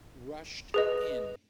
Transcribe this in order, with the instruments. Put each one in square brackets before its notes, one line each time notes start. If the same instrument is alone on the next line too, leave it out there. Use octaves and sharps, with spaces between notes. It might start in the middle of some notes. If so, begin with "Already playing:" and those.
[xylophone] G#4 B4 D#5